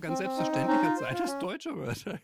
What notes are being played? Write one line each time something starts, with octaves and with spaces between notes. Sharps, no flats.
C4
C4
D#4
C4
C#4 D#4
F4
C5
F4
C#4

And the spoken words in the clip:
Ganz selbstverständlich als seien das deutsche Wörter.